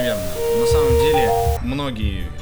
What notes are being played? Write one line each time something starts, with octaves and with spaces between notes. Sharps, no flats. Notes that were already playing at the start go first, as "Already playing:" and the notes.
Already playing: D#5
A#4
A#5
G5
F5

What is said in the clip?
верно. На самом деле, многие